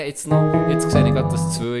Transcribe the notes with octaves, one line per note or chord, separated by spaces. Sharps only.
D#3 G#4
E3
G1 D5
E3